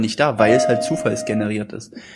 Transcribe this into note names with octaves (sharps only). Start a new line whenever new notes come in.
F5
D#5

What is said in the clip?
nicht da, weil es halt zufallsgeneriert ist.